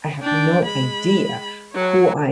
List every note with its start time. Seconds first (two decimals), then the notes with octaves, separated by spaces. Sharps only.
0.22 D4 G5
0.64 G#3 B5
1.72 F#3 C#5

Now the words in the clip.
i have no idea who I